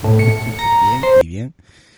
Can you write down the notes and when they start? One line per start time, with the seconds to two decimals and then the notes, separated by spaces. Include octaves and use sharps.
0.04 A2
0.19 C#7
0.59 A#5
1.03 C5